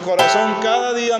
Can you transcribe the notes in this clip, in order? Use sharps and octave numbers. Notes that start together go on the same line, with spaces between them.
G4 A4 B4 E5